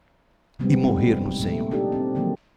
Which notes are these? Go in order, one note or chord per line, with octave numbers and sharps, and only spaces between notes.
C3 F3 G3 G#3 B3 C4
A3 D#4
A#2 A3
D4 D#4 G4 A4
C4
D3 F3 F#3 A#3